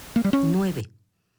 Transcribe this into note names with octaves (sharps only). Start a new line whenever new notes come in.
A#3
G3
C#4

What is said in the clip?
9.